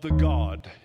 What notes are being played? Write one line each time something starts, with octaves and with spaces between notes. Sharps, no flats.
D#2